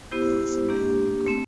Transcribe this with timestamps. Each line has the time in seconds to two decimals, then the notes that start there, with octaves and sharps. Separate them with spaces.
0.11 B3 E4 G4 C5
0.69 A#3 D4 G4
1.26 A3 C4